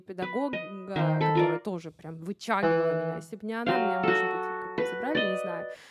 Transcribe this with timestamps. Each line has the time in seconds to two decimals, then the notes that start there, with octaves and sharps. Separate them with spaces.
0.22 B4
0.53 D#5
0.96 D#3 C5
1.21 A4 B5
1.35 F4 A#4 D5
2.63 E3
3.66 F#3 G4 F5
4.03 F#4 A4
4.78 B4
5.15 D5 D#5